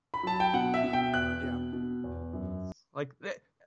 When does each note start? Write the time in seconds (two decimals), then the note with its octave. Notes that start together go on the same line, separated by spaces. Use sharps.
0.14 B5
0.23 F#3 A5
0.40 G5
0.54 B2 F#5
0.74 E5
0.84 B2
0.93 G5
1.14 E2 F#6
1.43 B2
1.73 B2
2.04 E2
2.33 F#2